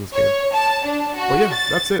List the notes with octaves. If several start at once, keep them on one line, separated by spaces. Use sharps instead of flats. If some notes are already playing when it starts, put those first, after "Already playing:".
C#5
A5
D4
F#4
A6